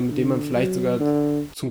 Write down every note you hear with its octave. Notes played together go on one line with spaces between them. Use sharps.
D3
F#3
D3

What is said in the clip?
mit denen man vielleicht sogar zum